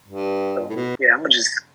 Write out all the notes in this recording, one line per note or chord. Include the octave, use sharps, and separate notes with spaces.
G2
A2
B2